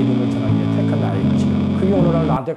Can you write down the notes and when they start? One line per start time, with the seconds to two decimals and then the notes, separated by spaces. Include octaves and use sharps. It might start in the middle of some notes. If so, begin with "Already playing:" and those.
Already playing: B2 A3 C#4
0.48 A2 E3 A3 C#4
1.22 F#2 C#3 G#3 B3
1.96 E2 D#3 A3 C#4